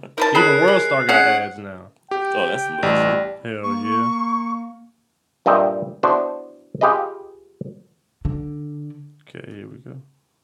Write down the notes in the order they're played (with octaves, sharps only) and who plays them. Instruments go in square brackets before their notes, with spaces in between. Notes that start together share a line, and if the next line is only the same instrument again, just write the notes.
[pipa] D#4 B4 A5 [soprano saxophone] A#4
[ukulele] G#4 C#5 B5 [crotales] F#6 C7
[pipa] G#3
[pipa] C#4 [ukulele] G#4 C#5 [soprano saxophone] F#5 [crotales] C7
[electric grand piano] G4 [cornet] G5
[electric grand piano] A1 [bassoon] G3
[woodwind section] A#3 [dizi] C#6
[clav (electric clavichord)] G2 A#2 D#5 E5 G5
B3 D4 E4 F#4 C5
F4 G4 G#4 B4 D#5
[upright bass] D3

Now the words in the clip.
ads. Even World Star got ads now. Oh, that's some bullshit. Hell yeah. Okay, here we go.